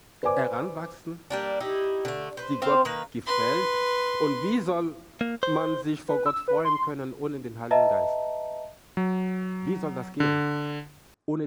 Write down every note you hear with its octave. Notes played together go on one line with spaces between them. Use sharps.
B4 C5 D5 G#5 D6
G3 A#3 D4
D#4 E4 G4
D3 A3
B4 C5
C4 C5 F5
D#3 A#3 B4
B4 C6
A#3
C5
B4
E6
B4
C6
B4 D#5 E5 A5 A#5
F#3
D3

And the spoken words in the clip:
heranwachsen, die Gott gefällt? Und wie soll man sich vor Gott freuen können ohne den Heiligen Geist? Wie soll das gehen? Ohne